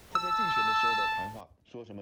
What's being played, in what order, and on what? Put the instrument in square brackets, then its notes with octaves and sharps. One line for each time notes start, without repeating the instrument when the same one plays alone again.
[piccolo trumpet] A5 [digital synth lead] E6